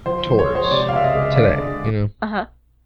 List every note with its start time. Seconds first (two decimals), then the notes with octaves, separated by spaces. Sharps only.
0.06 F3 C5
0.27 F3
0.39 C#5
0.49 G#3
0.55 C5
0.64 C#5
0.71 C3 D5
0.89 F5
0.93 C#2 E5
1.04 D#5
1.15 G#3
1.36 D3 D5
1.58 G#3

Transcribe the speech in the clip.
tours today, you know, Uh huh.